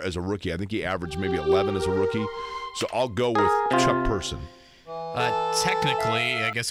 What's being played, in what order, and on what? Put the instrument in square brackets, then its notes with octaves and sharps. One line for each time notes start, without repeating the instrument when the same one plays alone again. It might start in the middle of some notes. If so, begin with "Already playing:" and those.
[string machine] G4
A#4
C6
[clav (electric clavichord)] G#4 A#4
C3 F4
[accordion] E3
[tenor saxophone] A4
[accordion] E5 F5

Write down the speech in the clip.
as a rookie. I think he averaged maybe 11 as a rookie. So I'll go with Chuck Person. Uh, technically, I guess